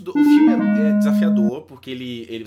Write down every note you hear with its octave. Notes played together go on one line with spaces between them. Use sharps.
D4
D4
D#4
A#3
G#3